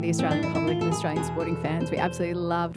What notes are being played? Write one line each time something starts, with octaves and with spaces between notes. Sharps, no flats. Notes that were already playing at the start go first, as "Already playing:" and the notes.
Already playing: A2 E3
C4
D4
E4
E4
F4
A4
G#4
E2 B2 G#4
A4
A4
C5
C5